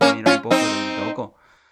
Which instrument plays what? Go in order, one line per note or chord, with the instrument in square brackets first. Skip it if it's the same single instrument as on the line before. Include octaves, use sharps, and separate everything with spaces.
[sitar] A#3 C#4
C#4 F4
C4 D#4